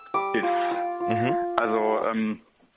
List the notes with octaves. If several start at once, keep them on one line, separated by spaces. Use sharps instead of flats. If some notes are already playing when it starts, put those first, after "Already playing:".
Already playing: E6
G3 D6
F4
F4
F4
F4
F4
G3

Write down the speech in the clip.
ist. Mhm. Also ähm,